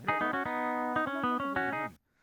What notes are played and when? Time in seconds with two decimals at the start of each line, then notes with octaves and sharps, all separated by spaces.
0.08 D#4 G#4
0.21 B3 D#4
0.33 C#4 F#4
0.45 B3 D#4
0.96 D#4
1.07 C#4
1.24 B3
1.40 C#4
1.56 C#4 F#4
1.72 D#4 G#4